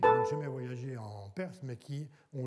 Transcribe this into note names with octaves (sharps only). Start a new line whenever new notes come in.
A4 B4 A5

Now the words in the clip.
qui n'ont jamais voyagé en Perse, mais qui ont